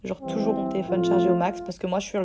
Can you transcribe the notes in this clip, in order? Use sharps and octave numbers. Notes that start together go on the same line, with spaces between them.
E3 G3 C4
A2 F3 A3 C4 F4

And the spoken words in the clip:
Genre toujours mon téléphone chargé au max parce que moi je